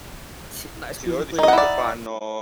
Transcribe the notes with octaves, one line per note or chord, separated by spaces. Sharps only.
D#4 E4 D5 D#5 F#5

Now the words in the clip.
Sì, no, scusi, sì, loro di solito fanno,